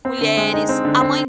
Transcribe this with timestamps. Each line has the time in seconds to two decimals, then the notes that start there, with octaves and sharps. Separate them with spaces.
0.05 C4
0.21 D3
0.37 G#3
0.53 D#4
0.69 C4
0.85 D3
1.01 C4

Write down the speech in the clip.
com mulheres, a mãe